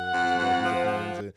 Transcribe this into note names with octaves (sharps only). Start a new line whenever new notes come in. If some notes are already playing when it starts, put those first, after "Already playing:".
Already playing: F#5
F2
F2
F3
F3